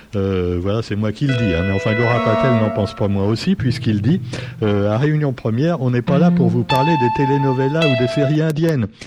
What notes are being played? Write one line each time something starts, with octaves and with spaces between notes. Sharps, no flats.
B4 E5
A#3 C#5 E5
G#2 B2 D#3 E3
F3
A5
E5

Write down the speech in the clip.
euh, voilà, c'est moi qui le dis, hein, mais enfin Gora Patel n'en pense pas moi aussi puisqu'il dit euh, à Réunion Première, on n'est pas là pour vous parler des telenovelas ou des séries indiennes.